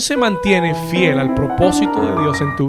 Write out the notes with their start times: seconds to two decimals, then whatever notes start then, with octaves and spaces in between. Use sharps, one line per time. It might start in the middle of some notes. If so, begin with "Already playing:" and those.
0.15 B4
0.47 G#5
0.68 E3
0.96 C4
1.28 E4
1.50 F#5
1.62 D4
1.85 A#4
1.97 F#2
2.17 D6
2.34 A#6